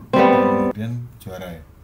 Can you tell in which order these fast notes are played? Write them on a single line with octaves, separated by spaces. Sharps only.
C4 G3 B3